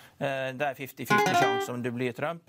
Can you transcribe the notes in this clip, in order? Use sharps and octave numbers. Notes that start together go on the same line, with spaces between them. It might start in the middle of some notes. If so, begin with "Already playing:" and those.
G#3
G#4
F#3
F4
G4